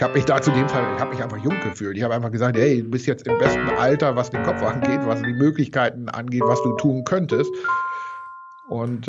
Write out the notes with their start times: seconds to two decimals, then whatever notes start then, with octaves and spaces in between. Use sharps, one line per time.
0.03 C3 A5
0.45 G3 C4 D4
0.69 C4 D#4
1.50 D4 A4
2.55 F4
3.29 A#4
3.45 B1
3.70 A4
4.34 F#1
4.82 C#4
5.24 A6
6.40 G4 A4 D5 B5 C#6
6.77 D#5
7.31 F#4
7.64 C6 F6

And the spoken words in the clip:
habe mich da zu dem Zeitpunkt, ich habe mich einfach jung gefühlt. Ich habe einfach gesagt, hey, du bist jetzt im besten Alter, was den Kopf angeht, was die Möglichkeiten angeht, was du tun könntest. Und